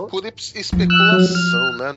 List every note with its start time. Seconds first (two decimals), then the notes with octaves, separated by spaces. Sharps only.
0.72 F3
0.90 E6 F#6
1.12 F#3
1.35 F6